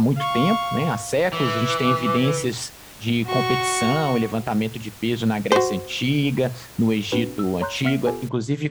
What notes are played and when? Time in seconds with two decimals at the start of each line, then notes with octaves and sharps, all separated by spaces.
0.16 F5 C#6
1.33 E3
3.25 F#4 C#6
5.52 F#4 C5
7.12 B3 C4 D4 F#4 B4
7.39 E6
7.61 C#5 A#5 C6 F#6 G6
7.85 B3 E5 F6 B6 C#7
8.06 B3 F4 G4 A4 G#5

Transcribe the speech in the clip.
muito tempo, né? Há séculos, a gente tem evidências de competição e levantamento de peso na Grécia Antiga, no Egito Antigo, inclusive